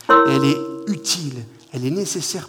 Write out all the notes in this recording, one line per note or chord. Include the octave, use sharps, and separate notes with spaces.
E4 A#4 C#5 C6 E6